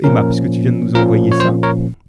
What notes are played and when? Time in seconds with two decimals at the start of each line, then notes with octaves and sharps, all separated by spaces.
0.04 A#2 F3 A#3 C#4 A#4
0.95 A#2 F3 A#3 C#4 A#4
1.32 C#5
1.40 C5
1.63 A#4 C#5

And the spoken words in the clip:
Emma, puisque tu viens de nous envoyer ça.